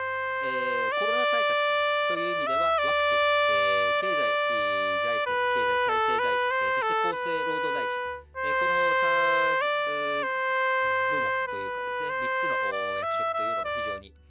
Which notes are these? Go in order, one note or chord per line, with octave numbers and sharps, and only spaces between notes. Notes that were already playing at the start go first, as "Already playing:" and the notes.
Already playing: C5
D5
D5
E5
D5
D5
B4
A4
B4
C5
A4
B4
C5
D5
C5
B4
C5
D5
E5
E5
D5